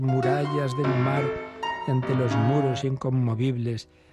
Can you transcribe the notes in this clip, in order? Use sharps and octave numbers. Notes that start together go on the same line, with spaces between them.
F5
F#4
C6
G#1
A4
A#5
A1
C#3